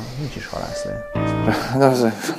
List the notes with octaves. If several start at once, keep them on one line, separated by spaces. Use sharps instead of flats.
D5
A1 D#4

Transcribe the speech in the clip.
nincs is halászlé. De az,